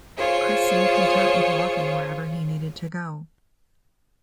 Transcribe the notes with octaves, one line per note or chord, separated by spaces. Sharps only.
F4 G#4 C5 C#5